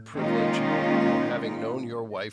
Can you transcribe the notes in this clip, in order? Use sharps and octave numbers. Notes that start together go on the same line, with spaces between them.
D#3 G#3 A#3 C#4 D#4 F4